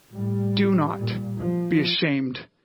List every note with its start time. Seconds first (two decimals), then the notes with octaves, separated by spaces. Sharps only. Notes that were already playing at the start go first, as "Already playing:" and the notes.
0.14 A2 G3
0.98 A#2
1.39 F3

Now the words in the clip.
do not be ashamed